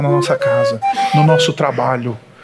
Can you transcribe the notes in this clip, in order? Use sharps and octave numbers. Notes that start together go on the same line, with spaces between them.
F4
C5
C#5
G5
G5
G5
B4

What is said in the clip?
na nossa casa, no nosso trabalho,